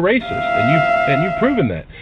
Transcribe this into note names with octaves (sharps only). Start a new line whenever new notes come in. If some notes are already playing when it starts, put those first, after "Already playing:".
E5 F5